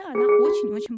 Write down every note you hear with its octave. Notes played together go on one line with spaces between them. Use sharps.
G#4
G#4
F#4